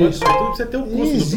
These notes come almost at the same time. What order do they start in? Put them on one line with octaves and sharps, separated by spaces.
A#4 C6 G#5 C5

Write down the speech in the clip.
quanto vai tudo, pra você ter o E custo do produto.